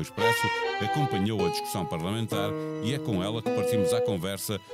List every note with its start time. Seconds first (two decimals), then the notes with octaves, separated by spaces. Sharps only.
0.19 A#4
0.65 G4
1.39 G#4
2.32 D#3
3.46 B3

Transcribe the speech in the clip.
Expresso, acompanhou a discussão parlamentar e é com ela que partimos à conversa